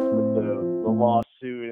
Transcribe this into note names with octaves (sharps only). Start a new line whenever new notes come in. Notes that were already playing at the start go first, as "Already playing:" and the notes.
Already playing: C4 E4
A2
F3
F3
A2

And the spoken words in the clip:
with the the lawsuit